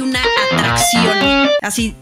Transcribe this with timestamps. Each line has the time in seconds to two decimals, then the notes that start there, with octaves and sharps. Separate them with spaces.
0.25 A#4
0.37 C5
0.51 E2
0.64 A#2
0.80 F5
0.95 F2
1.06 G4
1.21 C#4
1.45 D5